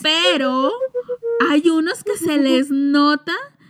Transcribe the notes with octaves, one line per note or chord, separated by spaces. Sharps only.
C5
C#5
C5
C5
B4
B4
A#4
G#4
E4
D#4
E4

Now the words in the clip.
pero hay unos que se les nota